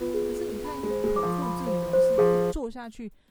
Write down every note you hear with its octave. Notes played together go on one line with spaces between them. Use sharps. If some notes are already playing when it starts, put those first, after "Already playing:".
Already playing: B3 F4 B4
G#4
G#4
B5
G#3
C5
G#3
D6
F3
B5
C5
C5
F3 G#4